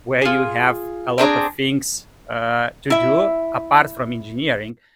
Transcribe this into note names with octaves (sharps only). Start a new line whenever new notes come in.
F4 G#4
C4 D4 G#4 A#5
E4 E5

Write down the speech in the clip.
where you have a lot of things to do apart from engineering